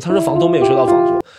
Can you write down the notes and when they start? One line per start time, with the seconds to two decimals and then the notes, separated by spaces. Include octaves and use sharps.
0.10 E4
0.35 F4
0.62 G4
0.88 F4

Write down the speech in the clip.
他说房东没有收到房租。